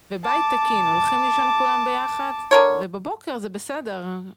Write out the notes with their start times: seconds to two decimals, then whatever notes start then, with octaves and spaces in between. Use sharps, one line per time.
0.25 A5 D6
2.51 D3 A#4 C#5